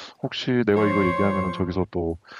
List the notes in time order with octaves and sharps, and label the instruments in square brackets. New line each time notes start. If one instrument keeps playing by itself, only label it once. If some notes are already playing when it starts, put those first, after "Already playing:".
[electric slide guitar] F3 [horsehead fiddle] C5 [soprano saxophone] C#5 [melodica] C#6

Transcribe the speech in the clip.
혹시 내가 이거 얘기하면은 저기서 또